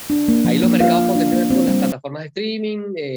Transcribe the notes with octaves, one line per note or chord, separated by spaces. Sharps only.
D4
A#3
F3
A#3
F4 F5
F4
D4
A#3
C4
G3